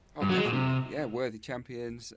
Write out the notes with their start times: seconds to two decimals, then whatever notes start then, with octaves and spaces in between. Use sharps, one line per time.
0.22 G2
0.29 F#3
0.37 G#3
0.45 A#2
0.53 C3